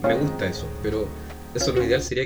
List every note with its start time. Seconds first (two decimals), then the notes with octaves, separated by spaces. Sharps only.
0.04 F2 D#3 G#3 C4 C#4 D#4 F4
1.61 C#4 F4
1.76 F#4
1.80 C#4 F4